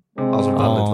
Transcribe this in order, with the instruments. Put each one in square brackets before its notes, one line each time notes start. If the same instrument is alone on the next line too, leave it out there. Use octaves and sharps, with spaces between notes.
[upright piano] C3 [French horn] G#3 [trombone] C4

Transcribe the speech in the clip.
alltså väldigt, Ja.